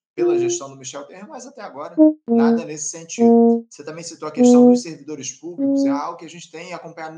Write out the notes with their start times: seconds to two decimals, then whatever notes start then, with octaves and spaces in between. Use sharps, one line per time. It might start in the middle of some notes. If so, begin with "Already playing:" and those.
0.19 F4
1.98 D#4
2.29 A#3
3.20 A#3
4.38 B3
5.59 C#4